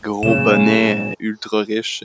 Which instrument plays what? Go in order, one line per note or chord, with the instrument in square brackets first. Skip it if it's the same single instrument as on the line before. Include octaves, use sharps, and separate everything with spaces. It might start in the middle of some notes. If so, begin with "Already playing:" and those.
[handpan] A#2 F#3 [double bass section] C#3 [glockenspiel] E7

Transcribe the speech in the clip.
gros bonnets euh, ultra riches.